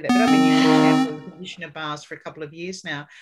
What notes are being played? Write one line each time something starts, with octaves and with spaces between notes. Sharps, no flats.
B3
D#3 C4
D#3